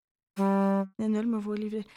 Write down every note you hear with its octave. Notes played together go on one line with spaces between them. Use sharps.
G3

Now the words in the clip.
Een enorme voorliefde.